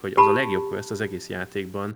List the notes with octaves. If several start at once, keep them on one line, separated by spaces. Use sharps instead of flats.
G4 A5 B5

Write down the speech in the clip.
hogy az a legjobb quest az egész játékban.